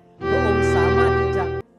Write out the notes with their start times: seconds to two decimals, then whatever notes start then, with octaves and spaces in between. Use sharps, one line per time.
0.21 E2 B2 G4